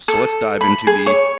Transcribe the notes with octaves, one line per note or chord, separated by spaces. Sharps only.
A4
B5
G#4
C#5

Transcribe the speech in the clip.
So let's dive into the